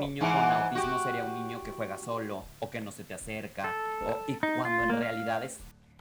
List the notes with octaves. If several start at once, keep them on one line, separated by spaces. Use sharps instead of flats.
G#2 E3
F#4 G4
A4
D#4
F4
A#3
F5